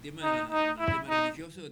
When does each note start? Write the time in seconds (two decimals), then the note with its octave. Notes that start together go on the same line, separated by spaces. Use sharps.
0.22 D#4
0.51 D#4
0.79 E4
1.08 D#4